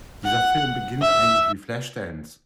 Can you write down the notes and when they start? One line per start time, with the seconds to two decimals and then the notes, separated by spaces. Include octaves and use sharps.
0.24 F#5
1.01 E5